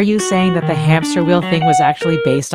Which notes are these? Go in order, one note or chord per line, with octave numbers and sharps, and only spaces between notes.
F#4
D#3
D4
F#3
F#5
A#4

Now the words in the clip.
you saying that the hamster wheel thing was actually based